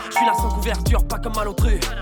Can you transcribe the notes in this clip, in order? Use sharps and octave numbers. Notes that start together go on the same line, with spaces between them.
F5 G5 A#5 A6 C#7